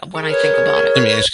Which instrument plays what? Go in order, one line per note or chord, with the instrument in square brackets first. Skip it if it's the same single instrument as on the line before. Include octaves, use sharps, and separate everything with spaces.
[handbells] G#4
A#4
[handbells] B4 [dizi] C#5
[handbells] A#4
G#4
G#4
A#4
B4